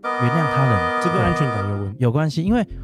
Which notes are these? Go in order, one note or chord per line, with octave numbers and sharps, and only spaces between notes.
B3 A#4 D#5 D6